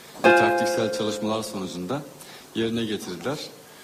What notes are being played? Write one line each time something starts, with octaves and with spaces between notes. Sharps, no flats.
F4 C5 G#5